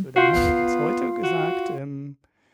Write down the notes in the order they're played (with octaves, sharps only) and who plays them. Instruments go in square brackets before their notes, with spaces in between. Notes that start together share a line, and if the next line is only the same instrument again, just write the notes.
[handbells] F4 F5 C7 [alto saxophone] F#4
[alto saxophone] B3
F#4